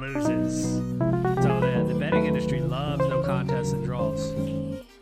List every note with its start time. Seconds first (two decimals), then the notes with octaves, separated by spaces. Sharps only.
0.15 D4
0.25 B2 F#3 B3 D#4
0.63 B2 F#3 B3
1.00 C2 C3 F3 G#3 E4
1.13 F4
1.25 F#4
1.37 C2 C3 F3 G#3 G4
1.50 G#4
1.62 B4
1.74 D#2 D#3 F#3 A3
2.12 D#2 D#3 F#3 A3 B4
2.50 C#2 C#3 E3
2.87 C#2 C#3 E3
3.00 C5
3.11 C5
3.24 D#2 C#3 F#3 C#5
3.49 A#4
3.61 D#2 C#3 F#3
3.98 F#2 D#3 G#3 C#4 C5
4.36 F#2 D#3 G#3 C#4